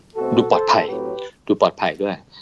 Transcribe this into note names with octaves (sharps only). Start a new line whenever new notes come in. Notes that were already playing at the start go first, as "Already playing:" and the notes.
B2 A3 C4 F#4 A4
A4 C5
A2 F#3 A3 C4 G4 B4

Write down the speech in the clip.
ดูปลอดภัยดูปลอดภัยด้วย